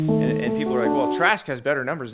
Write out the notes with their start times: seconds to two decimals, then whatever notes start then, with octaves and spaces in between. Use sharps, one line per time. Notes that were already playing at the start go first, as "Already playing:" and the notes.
Already playing: D#3
0.08 A3
0.28 A3
0.47 A3
0.66 F#4
0.85 D4
1.04 F#4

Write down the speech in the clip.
and, and people are like, well, Trask has better numbers.